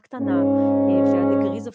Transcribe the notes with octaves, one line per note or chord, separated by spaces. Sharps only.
G#2 C#4